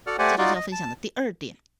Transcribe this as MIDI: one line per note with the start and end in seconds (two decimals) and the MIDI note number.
0.07 0.17 66
0.07 0.17 69
0.07 0.17 74
0.07 0.17 78
0.07 0.17 89
0.19 0.35 57
0.19 0.35 67
0.19 0.35 72
0.19 0.35 74
0.19 0.35 78
0.19 0.35 80
0.38 0.53 63
0.38 0.53 65
0.38 0.53 66
0.38 0.53 74
0.55 0.66 75
0.72 0.93 81